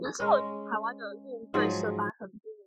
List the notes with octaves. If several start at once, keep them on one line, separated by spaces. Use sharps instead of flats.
G#3 C#4
G#2 F3 F#3 G#4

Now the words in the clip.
可是我觉得台湾的路对色斑很不